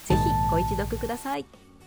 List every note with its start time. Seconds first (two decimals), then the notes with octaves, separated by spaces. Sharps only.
0.10 A#1 G#2 D#3 A5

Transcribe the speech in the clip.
ぜひご一読ください。